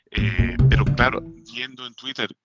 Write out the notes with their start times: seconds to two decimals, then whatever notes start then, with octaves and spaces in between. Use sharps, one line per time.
0.18 A2
0.39 A#2
0.59 C3
0.72 C#3
0.86 D3
1.00 E3